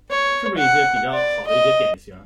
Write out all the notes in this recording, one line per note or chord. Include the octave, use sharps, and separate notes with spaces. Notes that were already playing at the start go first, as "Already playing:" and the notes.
C#5
F#5
D5
D#5